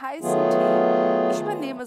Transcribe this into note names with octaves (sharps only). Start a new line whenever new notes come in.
D#3 F#3 A3 B3 F4 G#4